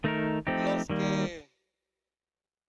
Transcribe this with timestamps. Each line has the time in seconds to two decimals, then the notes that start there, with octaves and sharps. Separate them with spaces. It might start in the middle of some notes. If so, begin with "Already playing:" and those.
0.04 D#3 A3 D#4 A#4
0.47 F3 A3 C4 D#4 G4
0.90 D#3 G3 A#3